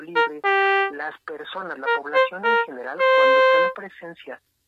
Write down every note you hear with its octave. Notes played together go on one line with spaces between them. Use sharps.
A#4
G4
A#4
C5
A#4
C5